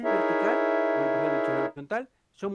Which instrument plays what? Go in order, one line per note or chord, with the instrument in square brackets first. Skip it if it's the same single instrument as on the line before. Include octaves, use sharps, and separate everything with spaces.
[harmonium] D#4 E4 G#4 A#4 C#5 E5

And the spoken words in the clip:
en vertical, o perdón, dicho en horizontal, son